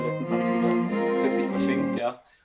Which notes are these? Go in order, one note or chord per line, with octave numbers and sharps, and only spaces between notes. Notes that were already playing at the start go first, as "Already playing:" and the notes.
Already playing: D#3 C5
F3 A#3 F4
G#3 C4 F4 A#4
A#2 G3 C#4 G4 C5